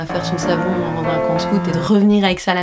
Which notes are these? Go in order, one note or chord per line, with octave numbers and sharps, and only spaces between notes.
A1
G2 F3 A#3 D4
A#2
A3 C4 F4
F2
C3 F3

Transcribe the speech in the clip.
à faire son savon dans un camp scout et de revenir avec ça à la